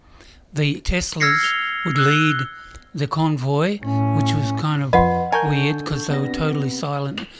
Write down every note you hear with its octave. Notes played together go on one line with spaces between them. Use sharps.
E6 F6 G#6 A#6 C7 C#7
F7 G7
E6 F#6
G7
A2 C#4
F2 F3 B4 D#5 F#5 C6
A#4 G#5 A5 C#6 G6
D3
C3 B3 D4 A#6